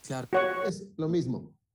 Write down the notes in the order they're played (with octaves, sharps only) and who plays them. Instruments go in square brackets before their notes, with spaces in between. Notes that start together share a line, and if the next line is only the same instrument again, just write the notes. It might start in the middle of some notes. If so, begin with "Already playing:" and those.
[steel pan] F#4 C#5 F#5 C#6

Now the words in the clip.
Claro, Es lo mismo.